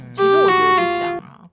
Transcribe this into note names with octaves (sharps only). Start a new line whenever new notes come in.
G4
F#4
F4